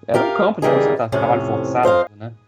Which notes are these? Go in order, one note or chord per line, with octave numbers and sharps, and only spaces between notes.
F4 G4 A#4 F5
C#3 E3 G3 A#3 D#4 G#4
F2 A2 C3 C#4
F2 C5 D#5 F5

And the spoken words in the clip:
Era um campo de concentração, trabalho forçado, né?